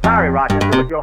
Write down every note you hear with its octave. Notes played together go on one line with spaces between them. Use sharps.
F2
G2
G2
C3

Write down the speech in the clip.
sorry, Rochester, but you'll